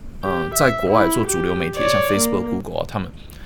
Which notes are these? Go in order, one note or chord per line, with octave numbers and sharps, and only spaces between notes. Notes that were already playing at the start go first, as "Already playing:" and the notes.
G4
E5
E4
G4
C#5 D5
A#3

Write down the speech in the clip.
嗯、在国外做主流媒体，像 Facebook、Google 啊，他们